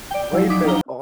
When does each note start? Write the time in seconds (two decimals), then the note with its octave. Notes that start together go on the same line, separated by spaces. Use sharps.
0.11 D5 G5
0.33 F3 F#3 E4
0.49 F3 D#4 D6 B6
0.64 F#3 D4 F5 A#5 G7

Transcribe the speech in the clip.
Güey, pero